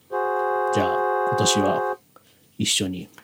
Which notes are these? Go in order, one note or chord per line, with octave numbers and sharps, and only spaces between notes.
F#4 G#4 C5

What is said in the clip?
じゃあ今年は一緒に